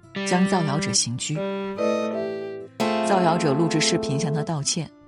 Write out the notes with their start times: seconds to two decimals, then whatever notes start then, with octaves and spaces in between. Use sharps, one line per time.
0.16 G3
1.36 G3 D5
1.78 A3 E4 B4 D5 D#5
2.15 G4 E5
2.80 A3 C4 F4 G#4 A4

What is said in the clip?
将造谣者刑拘。造谣者录制视频向他道歉，